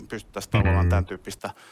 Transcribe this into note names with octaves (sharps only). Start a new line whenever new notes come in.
A2
E2
F2